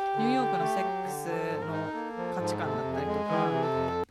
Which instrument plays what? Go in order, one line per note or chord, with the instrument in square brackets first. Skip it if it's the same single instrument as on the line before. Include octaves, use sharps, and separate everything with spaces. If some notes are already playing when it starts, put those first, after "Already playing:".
Already playing: [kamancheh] G4
[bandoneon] D3
D3
A3
F#3
D3
[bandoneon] F3 [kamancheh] A4
[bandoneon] G#2
[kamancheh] A#4
[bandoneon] D#4
[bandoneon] A#3 [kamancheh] A4
[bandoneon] F3
G#2
[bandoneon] C3 [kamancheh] A4
[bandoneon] F2
[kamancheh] G#4
[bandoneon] G#3
[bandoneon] E3 [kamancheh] G#4
[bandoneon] C3
[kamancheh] A4
[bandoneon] F2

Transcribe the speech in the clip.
ニューヨークのセックスの価値観だったりとか